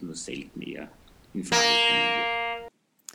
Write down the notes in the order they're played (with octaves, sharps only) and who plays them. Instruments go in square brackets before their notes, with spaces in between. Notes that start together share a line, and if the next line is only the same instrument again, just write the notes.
[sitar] A#3